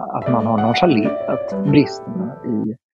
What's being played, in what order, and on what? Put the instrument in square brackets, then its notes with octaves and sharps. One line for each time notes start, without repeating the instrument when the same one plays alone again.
[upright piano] E5
[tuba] A3 [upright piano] D5
[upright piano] F#5
F#5
[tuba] A3 [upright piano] E5
[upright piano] D5
C#5
D5
C#5
[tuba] G3 [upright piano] B4
[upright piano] A4
G4
[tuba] F#3